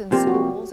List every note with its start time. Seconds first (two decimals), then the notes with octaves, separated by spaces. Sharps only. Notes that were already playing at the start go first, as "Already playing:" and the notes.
0.12 C3 F3 A#3 G4
0.27 F#4
0.34 G4